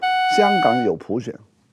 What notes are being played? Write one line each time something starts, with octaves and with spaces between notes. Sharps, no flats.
F#5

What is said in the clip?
香港有普选，